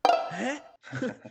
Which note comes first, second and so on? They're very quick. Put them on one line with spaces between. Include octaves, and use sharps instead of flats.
G5 F5 E5